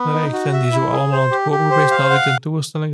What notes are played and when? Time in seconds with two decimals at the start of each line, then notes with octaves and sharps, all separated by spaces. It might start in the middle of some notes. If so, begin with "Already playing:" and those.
Already playing: B3
0.13 D#4
0.33 F#4
0.53 E5
0.72 E4
0.92 G#4
1.12 C5
1.31 G4
1.52 G4
1.70 C5
1.91 F5
2.10 F#5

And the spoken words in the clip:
Ik zijn die zo allemaal aan het kopen geweest na die tentoonstelling.